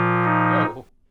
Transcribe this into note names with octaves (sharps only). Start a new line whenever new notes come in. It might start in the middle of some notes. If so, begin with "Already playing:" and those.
Already playing: A#2 F3 F4
D#4